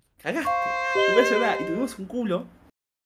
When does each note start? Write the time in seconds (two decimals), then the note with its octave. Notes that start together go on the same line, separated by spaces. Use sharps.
0.45 C5 F5 C#6
0.95 G4 D#5 G7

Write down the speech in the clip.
cagaste, no puede hacer nada. Y tuvimos un culo.